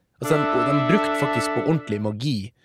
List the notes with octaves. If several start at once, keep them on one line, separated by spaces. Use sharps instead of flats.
D4 A4 E5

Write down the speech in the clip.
Altså de, de brukte faktisk på ordentlig magi